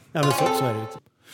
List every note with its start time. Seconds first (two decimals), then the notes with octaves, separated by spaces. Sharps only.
0.23 F4
0.31 C#4
0.38 C4
0.46 A4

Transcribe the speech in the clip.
Ja, men så, så är det. Liksom.